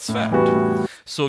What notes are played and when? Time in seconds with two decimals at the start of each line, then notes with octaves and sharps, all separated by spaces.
0.08 A2
0.31 E3 G3 B3 F#4
0.54 A2